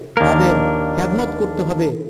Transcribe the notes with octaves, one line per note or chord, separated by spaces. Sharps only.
D#2 A#3 D4 A#4